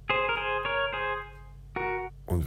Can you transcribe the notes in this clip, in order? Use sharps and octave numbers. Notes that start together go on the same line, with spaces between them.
G#4 C5
A#4
G#4 C5
A#4 C#5
G#4 C5
F#4 A#4